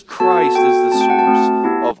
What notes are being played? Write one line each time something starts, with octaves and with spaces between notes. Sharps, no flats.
B3 F#4 A4 A5
B3 F#4 A4 G5
A3 C4 F#4 A5
G5
F#5
A5
A3 C4 F#4
B3 E4 G4